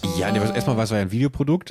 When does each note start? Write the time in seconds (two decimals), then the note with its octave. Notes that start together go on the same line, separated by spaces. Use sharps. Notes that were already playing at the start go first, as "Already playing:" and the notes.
0.03 E3
0.28 G3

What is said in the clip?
Ja, nee, erstmal war es ja ein Videoprodukt.